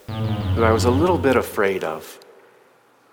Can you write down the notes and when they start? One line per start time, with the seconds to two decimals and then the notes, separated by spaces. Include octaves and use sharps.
0.08 A2
0.24 G#2
0.40 F#2
0.56 F2
0.72 F#2
0.87 F#2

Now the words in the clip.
who I was a little bit afraid of.